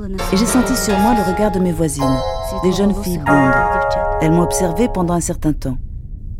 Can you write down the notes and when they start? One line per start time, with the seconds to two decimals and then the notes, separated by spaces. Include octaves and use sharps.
0.18 F3 A#3 F4 A4 C5 C#5
0.47 E4 G4 A#4 B4 D#5
0.89 G#4 A#4 D#5 F5 G#5 A5
1.99 C5 E5 F#5 G#5 A#5 C6
3.26 G#4 C#5 D#5 F5 G#5 A#5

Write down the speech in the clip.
et j'ai senti sur moi le regard de mes voisines, des jeunes filles blondes. Elles m'ont observé pendant un certain temps.